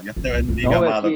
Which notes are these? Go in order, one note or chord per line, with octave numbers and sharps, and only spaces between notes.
G#1
C#2
C#2
A#1